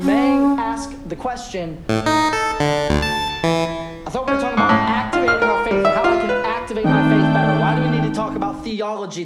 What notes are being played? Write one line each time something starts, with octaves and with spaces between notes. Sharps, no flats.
C#4
A2
D#4
A4
D3
D3
D2
A5
E3
C#4
G#2
A2
F4
F6
A#4
G3
E5
F4
B4
D#3 A3 C4 D4 D#4 G5